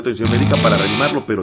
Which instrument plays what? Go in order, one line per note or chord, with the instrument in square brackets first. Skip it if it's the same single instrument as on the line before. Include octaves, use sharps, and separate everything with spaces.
[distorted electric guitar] D#2 G#2
E2 A3
F#4 C5